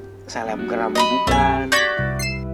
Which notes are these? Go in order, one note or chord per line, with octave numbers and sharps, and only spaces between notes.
D#5 A#5 B5
B1 F#2 A3 G#5
F#4 D5 C#6 G6 G#6 B6
C7 E7